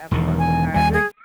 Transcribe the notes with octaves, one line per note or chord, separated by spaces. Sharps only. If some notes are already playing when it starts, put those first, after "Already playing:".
E1 E2 D#3
G#5
D#2 G3 G#5
G#4